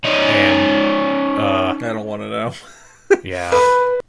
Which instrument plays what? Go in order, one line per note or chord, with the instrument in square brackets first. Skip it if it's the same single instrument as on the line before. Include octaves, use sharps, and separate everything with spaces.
[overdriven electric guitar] C#4 D#4
[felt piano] B4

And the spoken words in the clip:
and uh, I don't want to know. yeah,